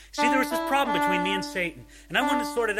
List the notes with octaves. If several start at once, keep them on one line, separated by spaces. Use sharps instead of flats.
D4
E4
D4
D4